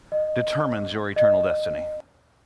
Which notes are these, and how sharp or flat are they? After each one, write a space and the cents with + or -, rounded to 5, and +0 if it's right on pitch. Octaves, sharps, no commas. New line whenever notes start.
D#5 -15
D#5 -20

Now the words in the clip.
determines your eternal destiny.